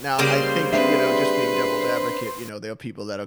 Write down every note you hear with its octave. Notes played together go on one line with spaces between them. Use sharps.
C#3 G3 A#3 C5 C6
C4 D4 B4 E5